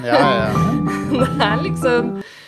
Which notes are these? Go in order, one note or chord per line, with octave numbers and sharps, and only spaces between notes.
A#5
G3 C6
F1
E2 D6
D3
G3 D6
F1
E2 E6
D3
E2 D6
E2
E3 E6
G3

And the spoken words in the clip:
Ja, ja, ja. Det er liksom